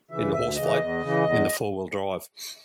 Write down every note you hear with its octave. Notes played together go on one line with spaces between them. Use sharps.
C#3 E3 E5
D2 E5
C#3 E3 D#5
E2
C#3 E3
E2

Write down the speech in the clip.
in the horse float in the four wheel drive.